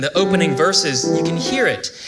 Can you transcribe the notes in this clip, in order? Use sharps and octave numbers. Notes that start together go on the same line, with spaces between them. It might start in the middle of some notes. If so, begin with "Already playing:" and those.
F#3 G3
E3 G3
A3
B3
C4
F#4